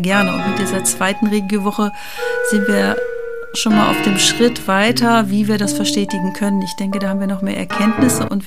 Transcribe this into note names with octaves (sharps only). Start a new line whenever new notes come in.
C3 E5 D#6 F6
A#2 C#3 F3 F#4 G#5 A6
G#5
A#4 B4
C#2 D#3 D#4 F4 F#4 F5
C3
D4
A5
D5
G#3 A#3 G#5
C#2 A2 E3